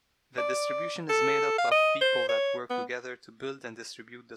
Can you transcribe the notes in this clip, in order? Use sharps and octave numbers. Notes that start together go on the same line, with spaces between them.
D5
A4
F5
D#5
C5
C#5
B3